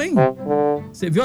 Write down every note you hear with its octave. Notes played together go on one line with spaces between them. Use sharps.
C3
D3